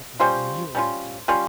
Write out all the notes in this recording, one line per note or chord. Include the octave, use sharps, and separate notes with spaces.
G3 C#4 F4 C5
G3 C#4 F4
G3 C#4 F4